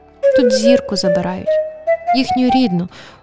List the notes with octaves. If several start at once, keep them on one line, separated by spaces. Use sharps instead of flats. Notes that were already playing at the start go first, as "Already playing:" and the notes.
C#5
C5
B4
C5
C#5
D5
D#5
E5
F5
F#5
G5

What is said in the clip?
тут зірку забирають, їхню рідну,